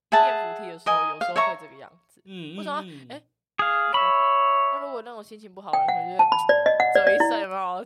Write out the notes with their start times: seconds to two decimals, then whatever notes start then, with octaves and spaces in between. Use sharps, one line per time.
0.12 G#4 E5 F#5 A5
0.86 A#4 D#5 G#5
1.21 F5
1.36 C#5 E5 A#5 C#6
3.59 G#4 F5
3.94 C#5 E5 B5
5.73 G5
5.88 F#5
6.19 A5
6.32 B5
6.49 D5
6.66 D#5
6.80 F#5
6.95 D5
7.07 D5
7.20 E4